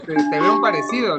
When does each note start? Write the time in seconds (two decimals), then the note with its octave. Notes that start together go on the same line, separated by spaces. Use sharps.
0.16 D4
0.41 G4
0.65 D#5
0.89 G#4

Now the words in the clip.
te, te, veo un parecido,